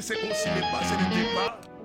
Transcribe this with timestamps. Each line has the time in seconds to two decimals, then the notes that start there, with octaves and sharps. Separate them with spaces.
0.16 A4
0.30 D#5
0.46 E2
0.63 G#5
0.81 F2
0.98 F#2
1.11 A3
1.23 A#4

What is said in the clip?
se consumaient pas, ce n'était pas